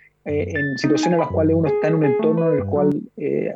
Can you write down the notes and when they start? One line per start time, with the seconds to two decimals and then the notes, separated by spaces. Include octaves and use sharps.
0.29 F#2
0.56 A6
0.84 D#4
1.03 G#5
1.19 B5
1.30 F#2
1.66 G#4
2.04 G#4
2.19 A3
2.37 B4
2.59 G2
2.76 F#3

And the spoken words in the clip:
eh, en situaciones en las cuales uno está en un entorno en el cual eh,